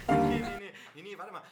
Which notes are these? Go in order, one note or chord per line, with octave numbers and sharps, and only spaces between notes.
D#2 D3 G3 A#3 F5